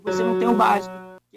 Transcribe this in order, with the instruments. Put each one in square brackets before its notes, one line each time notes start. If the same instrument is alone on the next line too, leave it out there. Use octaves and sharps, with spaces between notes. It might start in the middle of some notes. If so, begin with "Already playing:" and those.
[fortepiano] F#3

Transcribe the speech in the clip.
você não tem o básico, que